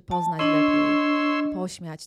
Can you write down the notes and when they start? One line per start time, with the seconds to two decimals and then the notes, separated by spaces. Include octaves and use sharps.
0.11 A5
0.39 D4 C#5 D#5 C6 E6